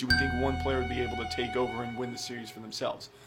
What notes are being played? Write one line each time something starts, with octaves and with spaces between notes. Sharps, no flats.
E1 E2 B3 F#5 G6